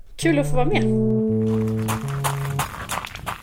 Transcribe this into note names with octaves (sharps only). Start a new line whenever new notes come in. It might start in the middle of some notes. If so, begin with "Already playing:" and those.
D3
B2 A3
A2
C#3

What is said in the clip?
Kul att få vara med.